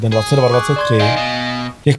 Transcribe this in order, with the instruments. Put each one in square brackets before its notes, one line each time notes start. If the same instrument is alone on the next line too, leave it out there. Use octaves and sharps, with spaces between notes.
[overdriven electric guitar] G#4
[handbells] C#6 D6 F#6
D5 C6 G#6
[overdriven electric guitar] D#3 G#3 [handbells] D#5 F5 G#5
[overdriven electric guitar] B2